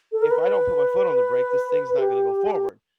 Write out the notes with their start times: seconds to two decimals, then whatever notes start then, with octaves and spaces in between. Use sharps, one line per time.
0.12 A4
0.22 A#4
0.31 B4
1.98 G4